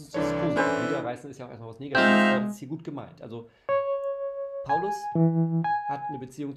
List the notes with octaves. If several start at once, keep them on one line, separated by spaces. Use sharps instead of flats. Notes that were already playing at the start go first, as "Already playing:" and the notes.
C2 D3 E3 D4 C#5
E3 C#4 E4 A4 C5 G#5
G#3 C4 D#4 F4 E5 F5 G6
C#5
G#5
E3
G#5